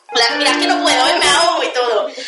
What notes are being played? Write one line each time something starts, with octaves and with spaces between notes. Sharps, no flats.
A#4 G#5
D4 B4 D5 A5
D4 F4 A#4 D5
E5 F5
G5 A#5
D#5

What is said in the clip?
la- mira, es que no puedo, ¿eh? me ahogo y todo.